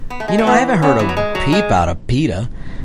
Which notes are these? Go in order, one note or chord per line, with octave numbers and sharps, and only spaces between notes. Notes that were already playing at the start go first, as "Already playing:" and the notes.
B3
A3
G#3
F#3
E3 B3
B3 C#4
E3
F#3
G#3
F#3
G#3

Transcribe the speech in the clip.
You know, I haven't heard a peep out of PETA.